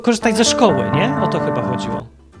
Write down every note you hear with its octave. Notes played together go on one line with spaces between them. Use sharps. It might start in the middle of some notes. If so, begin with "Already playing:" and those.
A3
D4
G2
D3
A3
D4
G2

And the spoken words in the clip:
korzystać ze szkoły, nie? O to chyba chodziło.